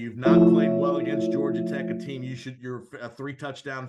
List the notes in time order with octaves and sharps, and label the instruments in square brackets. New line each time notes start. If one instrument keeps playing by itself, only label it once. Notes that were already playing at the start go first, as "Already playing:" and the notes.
[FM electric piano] F3 A3 E4 F4 C#5 E5